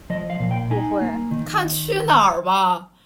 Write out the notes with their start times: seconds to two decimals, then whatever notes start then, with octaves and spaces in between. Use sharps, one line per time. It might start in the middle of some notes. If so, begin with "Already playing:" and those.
0.10 F3 D#5
0.30 F5
0.40 A#2
0.51 G5
0.71 D#4 G#5
1.01 A#3
1.31 D#3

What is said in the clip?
不会，看去哪儿吧。